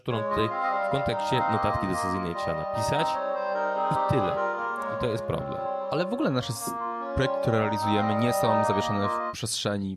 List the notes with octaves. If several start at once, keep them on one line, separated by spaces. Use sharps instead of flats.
G#3 C#5
F4 D#5
C4 F5
D#5
G3 F5
G3 F5
D#4
C4 D#5
F5
A#3 D#5
F4
A#3
F4
G3
G3
D#4
C4
G3 C#5
G3 C5
D#4 A#4
C4 G#4
G3 G4
G3 G#4
F4 A#4
A#3 A#4
G#3 C#5
G#3
F4
C4
G3
G3
F4
C#4
A#3
A#3
F4
C#4
G3
G3
D#4
C4
F5
G3 D#5
G3
D#4
A#3
A#3
F4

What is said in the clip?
którą tutaj w kontekście notatki decyzyjnej trzeba napisać i tyle. I to jest problem. Ale w ogóle nasze projekty, które realizujemy, nie są zawieszone w przestrzeni